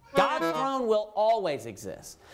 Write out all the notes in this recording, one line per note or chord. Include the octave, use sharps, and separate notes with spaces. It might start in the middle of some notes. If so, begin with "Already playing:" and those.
C#4 C#5
C4 C5
E3 E4
D#3 D#4